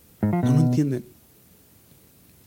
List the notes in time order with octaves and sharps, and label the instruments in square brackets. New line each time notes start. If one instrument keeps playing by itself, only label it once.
[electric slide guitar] G#2
F3
B2